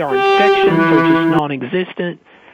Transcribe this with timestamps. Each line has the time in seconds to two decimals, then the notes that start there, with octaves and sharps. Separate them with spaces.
0.11 G4
0.67 E3